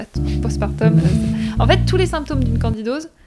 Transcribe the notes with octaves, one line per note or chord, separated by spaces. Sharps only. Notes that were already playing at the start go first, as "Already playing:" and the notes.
C#2 D3
D#3 E3
A3
A#1
E1